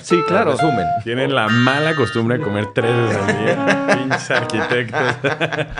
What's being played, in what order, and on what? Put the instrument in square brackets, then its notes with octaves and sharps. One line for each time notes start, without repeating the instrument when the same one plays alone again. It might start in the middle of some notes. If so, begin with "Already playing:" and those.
[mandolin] A4
F5
[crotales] D#6 F6 G6 A6 A#6 F7
[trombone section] C#2 B4
G#1 G#2 B2 C#4 F#4 G4
G3 A#3
C#4
D#3 B3